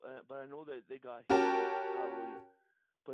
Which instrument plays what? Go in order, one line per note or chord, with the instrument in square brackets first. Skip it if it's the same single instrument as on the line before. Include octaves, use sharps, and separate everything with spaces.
[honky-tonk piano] C#4 F#4 G4 A#4 G5 A5